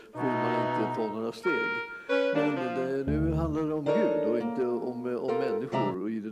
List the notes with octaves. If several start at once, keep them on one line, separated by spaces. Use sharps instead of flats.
B2 D#4 E5
A#4
C#4 B4
G3 A#3 D4
F3
D2
D4 D#4 A4 A#4 C#5 D#5
A#3
F4 G4 A4 A#4
C3 E3 G#3 D5 E5 A#5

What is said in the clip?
vill man inte ta några steg. Men det, nu handlar det om Gud och inte om, om människor och i det